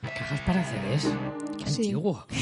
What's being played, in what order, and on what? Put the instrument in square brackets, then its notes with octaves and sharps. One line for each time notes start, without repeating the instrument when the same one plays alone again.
[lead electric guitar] C2 E5
[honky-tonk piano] D#3 G#3 D4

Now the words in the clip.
Cajas para CDs. Qué Sí. antiguo.